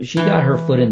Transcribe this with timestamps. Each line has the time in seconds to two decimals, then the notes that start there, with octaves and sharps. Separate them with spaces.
0.17 E3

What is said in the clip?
she got her foot in